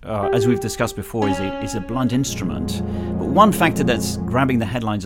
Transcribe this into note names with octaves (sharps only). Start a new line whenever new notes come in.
G4
C#4
F2 A#2 C#3 F3 F#3 G#3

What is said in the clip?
uh, as we've discussed before, is a, is a blunt instrument. But one factor that's grabbing the headlines